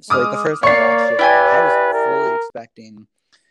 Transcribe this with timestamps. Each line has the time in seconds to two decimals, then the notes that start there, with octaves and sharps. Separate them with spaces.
0.10 G#3 D6 D#6 F6
0.63 A#3 C#5 D5 C#6 C7
1.19 E4 G4 B4 G#5
1.93 A#4